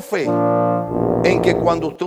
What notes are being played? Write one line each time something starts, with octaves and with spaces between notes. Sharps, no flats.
A#2 F3 D4
A#1 E2 B2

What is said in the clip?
fe en que cuando usted